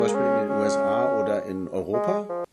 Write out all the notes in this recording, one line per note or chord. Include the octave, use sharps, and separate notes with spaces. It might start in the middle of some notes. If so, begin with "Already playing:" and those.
Already playing: G#3 G#4
A#3
C#4
C#4
G#3
F3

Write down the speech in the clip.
Beispiel in den USA oder in Europa.